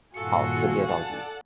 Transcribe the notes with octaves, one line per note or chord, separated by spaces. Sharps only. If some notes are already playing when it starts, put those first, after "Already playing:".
G2 A#2 D#3 F4 F#4 A4 G#5 C#7
A4 D5 F#5 A5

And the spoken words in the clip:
好，先别着急，